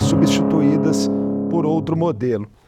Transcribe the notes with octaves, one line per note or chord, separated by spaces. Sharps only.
G#2 C#3